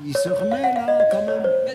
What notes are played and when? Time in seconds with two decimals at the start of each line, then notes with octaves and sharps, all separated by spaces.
0.15 C#5
0.27 C#5
0.39 C#5
0.52 F5
0.64 F#5
0.76 F5
0.88 D#5
1.00 D#5
1.12 C#5
1.28 C#5
1.44 C5